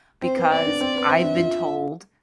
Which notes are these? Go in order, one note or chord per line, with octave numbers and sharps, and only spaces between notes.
C4 C5
B3
C4 D5
D4
C4
B3
C4 E5
D4
F4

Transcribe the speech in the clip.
because I've been told,